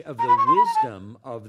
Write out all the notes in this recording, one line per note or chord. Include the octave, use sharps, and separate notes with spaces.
A#5
B5
C#6
C6
B5
A#5
A5